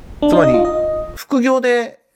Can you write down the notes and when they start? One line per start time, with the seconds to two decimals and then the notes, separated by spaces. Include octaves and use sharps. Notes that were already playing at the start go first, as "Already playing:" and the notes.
0.22 D4
0.33 D#4
0.44 D#5
0.54 F4
0.65 D#5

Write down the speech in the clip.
つまり、副業で